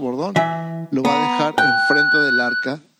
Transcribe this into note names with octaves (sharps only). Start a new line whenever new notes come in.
E3 E5
B3 A#5
G5 F#6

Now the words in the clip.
bordón, lo va a dejar enfrente del arca